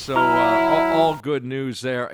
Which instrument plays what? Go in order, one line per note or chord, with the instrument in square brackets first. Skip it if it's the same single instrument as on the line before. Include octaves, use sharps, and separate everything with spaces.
[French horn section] F#3 E4 [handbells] A#5 F6